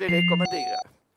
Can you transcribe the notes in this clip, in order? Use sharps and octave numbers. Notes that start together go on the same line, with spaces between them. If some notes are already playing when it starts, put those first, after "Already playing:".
F3
F#5